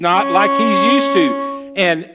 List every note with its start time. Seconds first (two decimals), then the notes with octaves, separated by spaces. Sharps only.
0.13 C#4 C#6